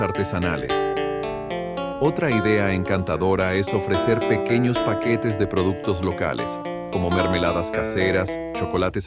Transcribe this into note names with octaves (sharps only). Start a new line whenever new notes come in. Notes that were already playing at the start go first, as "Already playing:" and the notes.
Already playing: A4
D3
D3
D3 G4
D3
A3
F3
C#4
F3
C#3 F4
C#3
C#4
A#2
C#4
G3
A#2 E4
G3
A#2
D3 E4
D3
D3
D3
C#4
F3
F3 D4
F3
A3
F4
C#4 E4
A3
A2
E3
E3
A#3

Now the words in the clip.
artesanales. Otra idea encantadora es ofrecer pequeños paquetes de productos locales, como mermeladas caseras, chocolates